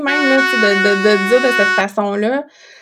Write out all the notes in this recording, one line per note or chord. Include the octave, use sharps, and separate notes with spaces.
F#4
F#4
F#4